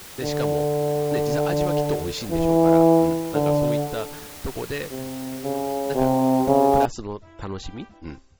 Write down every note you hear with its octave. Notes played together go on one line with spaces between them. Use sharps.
D3
E3
D3
C3
C#3
C3
C#3